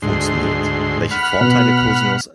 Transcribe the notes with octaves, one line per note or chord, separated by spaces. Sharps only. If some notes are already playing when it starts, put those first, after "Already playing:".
D2 G#2 C6
F#5 B5 F6
B2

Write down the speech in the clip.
funktioniert welche Vorteile Cosinus